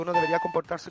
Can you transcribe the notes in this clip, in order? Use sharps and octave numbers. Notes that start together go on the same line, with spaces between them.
A5